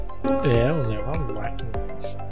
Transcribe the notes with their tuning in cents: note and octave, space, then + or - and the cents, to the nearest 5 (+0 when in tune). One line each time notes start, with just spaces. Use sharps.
C#4 -35